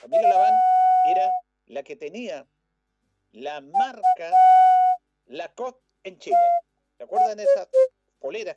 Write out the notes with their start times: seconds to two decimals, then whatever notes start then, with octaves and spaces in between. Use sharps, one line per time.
0.13 E5
0.23 F5
0.34 F#5
3.74 G5
4.03 F#5
4.32 F#5
6.31 F5
7.16 F#5
7.45 C#5
7.74 C5